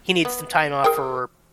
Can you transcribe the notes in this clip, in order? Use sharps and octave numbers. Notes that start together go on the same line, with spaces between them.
B3
G#4 A#4 G5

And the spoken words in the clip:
He needed some time off for,